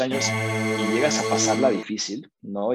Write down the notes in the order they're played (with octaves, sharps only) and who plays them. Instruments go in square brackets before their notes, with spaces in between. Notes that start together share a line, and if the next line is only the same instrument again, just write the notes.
[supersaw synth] A2 A3 C#6 C7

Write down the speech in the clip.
años y llegas a pasarla difícil, ¿no?